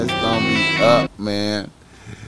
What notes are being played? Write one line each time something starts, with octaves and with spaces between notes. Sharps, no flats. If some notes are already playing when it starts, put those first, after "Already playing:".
Already playing: F#2 D#3 F#3 C4 E4
G4
F#4
E4
F#4